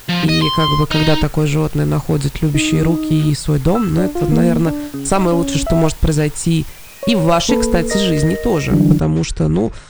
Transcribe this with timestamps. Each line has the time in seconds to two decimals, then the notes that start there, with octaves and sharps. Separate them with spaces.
0.09 F3
0.29 D#5
0.42 C6
0.91 D#4
2.54 D#4
3.75 E6
3.98 D4
4.15 F4
4.32 A#3
4.67 D4
4.94 C#3
5.16 D#4
5.32 C#4
5.67 E5
7.03 C#5
7.49 A#3 A4 B4
7.90 A#4 D#5 A#6
8.71 D3 E3 F#3 G3 D4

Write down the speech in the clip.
И как бы когда такое животное находит любящие руки и свой дом, ну это, наверное, самое лучшее, что может произойти и в вашей, кстати, жизни тоже. Потому что, ну,